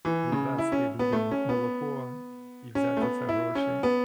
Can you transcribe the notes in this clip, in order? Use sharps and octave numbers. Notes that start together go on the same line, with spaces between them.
E3
C#3
E4
C#4
B3
A3
C#4
B3
C#4
A3
B3
E4
C#4
B3